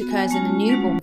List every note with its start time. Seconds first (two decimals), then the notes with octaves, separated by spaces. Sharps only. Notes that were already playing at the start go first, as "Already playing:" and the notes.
Already playing: B3 F#4
0.11 G#5
0.30 G#3 C#4 F4 A5
0.69 F#3 A3 C#4 F#4